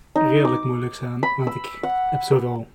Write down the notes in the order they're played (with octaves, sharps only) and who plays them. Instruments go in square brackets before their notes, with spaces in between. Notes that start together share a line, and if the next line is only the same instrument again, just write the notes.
[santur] D#4
D6
B5
E6
F#5